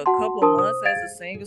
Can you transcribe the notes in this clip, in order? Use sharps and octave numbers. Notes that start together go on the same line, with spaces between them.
F#4 F#5 A5 C6
D4 A#4 C5 A5 C6 D#6
C5 D#6
F5 G#6 A6 D7